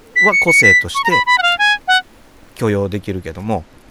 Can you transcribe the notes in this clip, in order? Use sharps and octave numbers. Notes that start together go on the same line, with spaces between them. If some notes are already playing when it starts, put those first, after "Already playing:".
B6
C#7
C#7
B6
C#6
A#5
B5
B5
F#5
F5
G#5
F#5